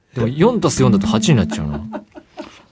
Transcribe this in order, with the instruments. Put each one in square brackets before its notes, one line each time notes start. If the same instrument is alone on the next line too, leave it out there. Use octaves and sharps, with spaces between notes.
[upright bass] D3
E3
F3
F3
G3
A3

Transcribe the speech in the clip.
でも4足す4だと8になっちゃうな。ちょっ